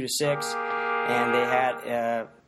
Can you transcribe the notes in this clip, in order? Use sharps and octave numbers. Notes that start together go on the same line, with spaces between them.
A#3 G4 G#4